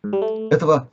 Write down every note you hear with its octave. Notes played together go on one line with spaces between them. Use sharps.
G#2
G3
A3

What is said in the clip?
этого